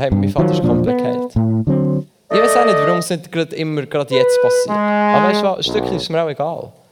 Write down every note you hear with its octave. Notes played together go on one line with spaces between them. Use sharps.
G2
D#3 F3 F#3
E1 A#2 F3 D4
B3
A2
D3 F#3 C4
A3 D5 D#5
B4
G#3
B1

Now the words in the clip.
hey, mein Vater ist komplett geheilt. Ich weiß auch nicht, warum es nicht gerade immer gerade jetzt passiert. Aber weißt du was, ein Stückchen ist mir auch egal.